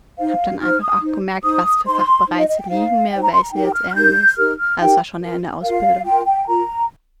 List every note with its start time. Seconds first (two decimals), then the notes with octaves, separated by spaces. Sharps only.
0.18 D#4 C5 F5
0.60 D#4 C5 F6
0.81 D#6
1.01 D#4 C5
1.43 D#4 C5 D#6
1.85 D#4 C5 C6
2.28 D#4 C5
2.39 D#5
2.49 D#5
2.59 G5
2.69 D#4 C5 F5
3.11 D#4 C5 G5
3.22 A#5
3.32 C6
3.43 A#5
3.53 D#4 G4 A#4 G5
3.74 F6
3.90 F6
3.95 D#4 G4 A#4 G6
4.37 D#4 G4 A#4 F6
4.59 F6
4.79 D#4 G4 A#4 G5
5.21 F4 A#4
5.63 F4 A#4 F5
6.05 F4 A#4 G5
6.26 G5
6.47 F4 A#4 A#5